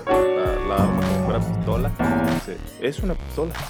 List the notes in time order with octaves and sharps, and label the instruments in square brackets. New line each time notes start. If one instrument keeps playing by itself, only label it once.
[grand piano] D4 F#4 C#5
[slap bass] F#2 C#3 G#3
A1 F2 G#2
[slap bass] A1 G2 A#2 [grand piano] E2